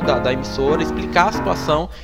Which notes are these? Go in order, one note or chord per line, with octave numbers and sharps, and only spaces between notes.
G#2 F3 G#3 C4 F4
D#2 D#3 F#3
F1 F2 C3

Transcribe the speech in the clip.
da, da emissora, explicar a situação.